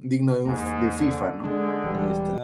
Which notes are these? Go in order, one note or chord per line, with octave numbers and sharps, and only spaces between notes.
E2 G#2 A#3
D3
D3 G#3 D4
D#1 E3 G3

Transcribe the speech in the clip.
Digno de, un, de FIFA, ¿no? Ahí está.